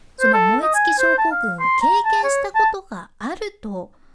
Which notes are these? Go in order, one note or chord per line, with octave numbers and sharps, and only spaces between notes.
C5
A4
D#5
G#5
C5
A5
F5
C6
A#5
A5
C#5
A5